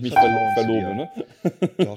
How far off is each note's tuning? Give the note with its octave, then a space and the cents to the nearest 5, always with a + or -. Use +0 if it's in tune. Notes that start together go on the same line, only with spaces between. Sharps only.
G5 -15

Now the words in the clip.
mich ver Vertrauen zu verlobe, ne? Doch,